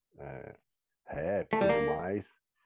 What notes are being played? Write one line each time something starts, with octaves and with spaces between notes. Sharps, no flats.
A3
G3
A#3